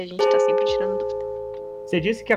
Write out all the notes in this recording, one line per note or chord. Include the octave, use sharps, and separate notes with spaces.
G#4 C5 A5